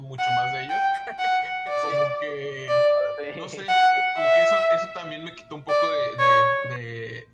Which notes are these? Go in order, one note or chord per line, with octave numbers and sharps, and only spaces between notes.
F#5
G5
F#5
D5
D5
F#5
E5
D5
C#5